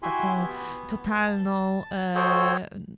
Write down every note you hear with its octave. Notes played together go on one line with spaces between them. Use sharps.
E4 F#4 G4 E5 G#5 C6
B3
A5
F#4 A4 C5 C#5 D#5 G5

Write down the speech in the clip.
taką totalną, e,